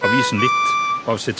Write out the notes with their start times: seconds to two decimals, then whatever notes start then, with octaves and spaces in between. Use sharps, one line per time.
0.03 B4
0.39 D6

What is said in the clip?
avisen litt av sitt